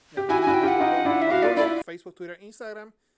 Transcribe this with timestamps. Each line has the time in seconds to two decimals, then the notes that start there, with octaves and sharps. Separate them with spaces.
0.17 G4
0.29 E4 F#4 G#5
0.42 G#5
0.47 E4 F#4
0.54 G5
0.63 F4 G4 F#5
0.80 D#4 F4
1.05 D4 E4
1.22 E5
1.31 F#4 F5
1.43 F4 D5
1.56 E4 D5